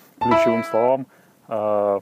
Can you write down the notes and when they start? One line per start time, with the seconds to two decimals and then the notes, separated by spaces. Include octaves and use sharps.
0.21 A5
0.31 E4 B5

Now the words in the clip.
ключевым словам